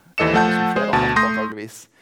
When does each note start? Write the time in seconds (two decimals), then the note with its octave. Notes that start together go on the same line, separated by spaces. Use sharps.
0.18 D#2 E3 A4 D#5 C#7 E7
0.33 F3 A3 A4 F#5 A5 G6
0.76 G#3 G#4 C5
0.93 D2 B2 A5
1.16 A3 C6 D#6 G6 A#6